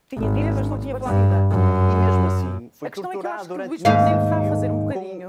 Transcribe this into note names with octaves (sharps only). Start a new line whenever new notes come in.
G#1
G2
F#2
D#2 G#2 F5